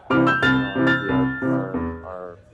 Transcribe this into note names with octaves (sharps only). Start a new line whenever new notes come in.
C3 E3 D6 F6
E6 G6
C2 F6 A6
C3 E3
F6 A6
C2
C3 E3
E2